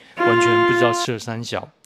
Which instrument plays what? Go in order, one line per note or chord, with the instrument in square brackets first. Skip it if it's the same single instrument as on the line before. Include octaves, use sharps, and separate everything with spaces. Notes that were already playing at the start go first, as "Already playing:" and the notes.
[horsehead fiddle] F4